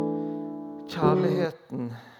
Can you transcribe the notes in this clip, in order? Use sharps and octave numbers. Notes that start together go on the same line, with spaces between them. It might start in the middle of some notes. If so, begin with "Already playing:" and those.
Already playing: E3 A3 D4
D3 F#3 D4 F#4